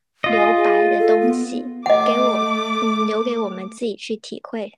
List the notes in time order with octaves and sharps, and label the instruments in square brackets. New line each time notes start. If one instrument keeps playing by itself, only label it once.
[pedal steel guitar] F4 D#5
[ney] G#5
G#4
A4
B3
[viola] A3 D6 [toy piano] D#5 F#5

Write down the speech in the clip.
留白的东西给我，嗯，留给我们自己去体会。